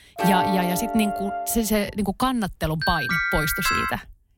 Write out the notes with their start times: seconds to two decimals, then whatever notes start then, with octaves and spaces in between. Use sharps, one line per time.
0.19 A3 D4 G4 F5
2.82 G6
3.09 D6 F6 B6 C#7
3.65 C6 E6 G#6 C7 E7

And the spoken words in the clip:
Ja, ja, ja sitten niinku, se, se niinku kannattelun paine poistui siitä.